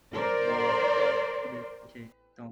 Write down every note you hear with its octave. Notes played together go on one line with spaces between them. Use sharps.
A#4 C5 D5